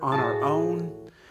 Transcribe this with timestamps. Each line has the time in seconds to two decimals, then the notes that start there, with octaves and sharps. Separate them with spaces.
0.12 A2 F#4 G#4 A5